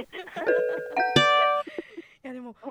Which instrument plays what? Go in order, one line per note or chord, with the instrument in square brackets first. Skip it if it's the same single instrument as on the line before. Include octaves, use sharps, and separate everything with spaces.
[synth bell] A4 B4
F#5 G6
[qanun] D5